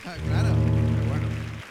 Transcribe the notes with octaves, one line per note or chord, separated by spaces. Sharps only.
D#2 A2